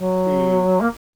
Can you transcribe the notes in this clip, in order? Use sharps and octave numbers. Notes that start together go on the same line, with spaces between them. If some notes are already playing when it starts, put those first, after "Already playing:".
Already playing: F#3
A#3